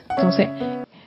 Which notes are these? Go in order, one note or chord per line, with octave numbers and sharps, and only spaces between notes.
F#5
C#3 C#5 E5
B3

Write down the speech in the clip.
Entonces,